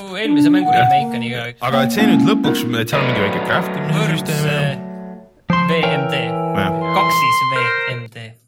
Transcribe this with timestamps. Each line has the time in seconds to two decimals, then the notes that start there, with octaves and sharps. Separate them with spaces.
0.25 D4
0.62 F#5
0.98 A#3
1.71 A#3 C5 C#5 G5
1.98 G#3 A#3 C4 C#4 E4
2.13 C#4
2.45 B3 D#4 F4 A#4
2.92 F#3 A3 F#4 B4 D5 D#5
5.50 F3 C5 C6
5.83 E3 A#4 C#5 G5
6.86 C6
7.56 A#4 C5